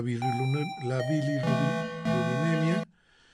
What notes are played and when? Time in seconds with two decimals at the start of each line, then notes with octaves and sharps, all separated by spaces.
0.22 G5
1.00 D#5
1.43 E3 A3
2.05 E3 A3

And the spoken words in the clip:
bilirrubinemia,